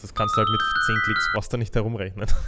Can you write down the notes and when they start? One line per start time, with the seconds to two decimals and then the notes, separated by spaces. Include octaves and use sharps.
0.17 D#6
0.34 E6
0.47 G7
0.60 G6
0.76 F#6
0.96 B6
1.16 F6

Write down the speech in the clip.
Das kannst du halt mit 10 Klicks, brauchst du nicht herumrechnen.